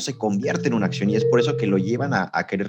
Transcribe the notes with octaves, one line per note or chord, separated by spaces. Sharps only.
A#2
F3 A4
C3
C3 A#4
A4
A#4
C3
A#2
F3